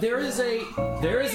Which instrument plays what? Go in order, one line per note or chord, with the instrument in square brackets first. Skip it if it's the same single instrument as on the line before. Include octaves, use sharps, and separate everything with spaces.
[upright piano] G3 B4
[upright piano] E1 A2 F5 [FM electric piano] A#1 [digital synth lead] C#5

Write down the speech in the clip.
there is a there is